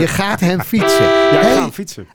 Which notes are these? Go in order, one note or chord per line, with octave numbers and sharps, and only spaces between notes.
E4 G4